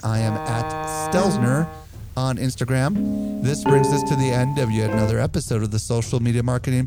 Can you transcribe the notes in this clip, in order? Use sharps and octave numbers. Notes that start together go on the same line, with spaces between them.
D#3
G3 G#3
G#3 B3 C#4
C#3 G3 G4 G#4 A5
A3 E4 C5